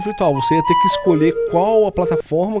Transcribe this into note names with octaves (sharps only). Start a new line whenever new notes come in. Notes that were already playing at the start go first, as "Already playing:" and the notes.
Already playing: G#5
B5
A#5
B5
D5
G#4
A#4
A#4
G#4
G#4
A#4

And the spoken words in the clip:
virtual. Você ia ter que escolher qual a plataforma